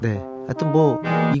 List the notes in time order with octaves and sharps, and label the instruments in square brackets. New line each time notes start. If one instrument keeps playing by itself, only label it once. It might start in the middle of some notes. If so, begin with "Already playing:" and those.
[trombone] C3
D#4
[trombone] B2 [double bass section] E3 A#3 [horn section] G3 G#3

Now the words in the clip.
네. 하여튼 뭐이